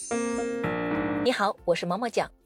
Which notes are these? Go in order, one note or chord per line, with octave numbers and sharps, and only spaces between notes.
A#3 C4
A#3
A#1 D4
G#2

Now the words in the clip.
你好，我是毛毛酱。